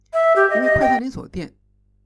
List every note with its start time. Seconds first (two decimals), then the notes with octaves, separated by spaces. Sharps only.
0.14 E5
0.36 G4
0.50 D#5
0.63 D#5
0.81 G5